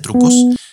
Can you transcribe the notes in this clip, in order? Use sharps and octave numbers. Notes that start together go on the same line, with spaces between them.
B3